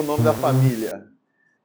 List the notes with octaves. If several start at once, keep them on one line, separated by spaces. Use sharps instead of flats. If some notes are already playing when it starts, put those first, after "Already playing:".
A#2
A2
C3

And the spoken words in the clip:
o nome da família.